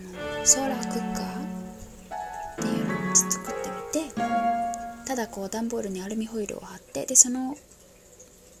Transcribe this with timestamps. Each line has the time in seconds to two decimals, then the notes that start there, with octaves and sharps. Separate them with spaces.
0.15 D2 D4 A4
0.66 F#3 A3 A4
2.11 E5 F#5 G#5 A5
2.58 D3 E3 F3 A3 B3
2.88 F#3 G#4 C#6 G#6 B6
3.47 G#4 A#4 C5 C#5 G5 E6
4.17 A#3 C#5 F5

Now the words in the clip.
ソーラークッカーっていうのを作ってみてただこう段ボールにアルミホイルを貼ってでその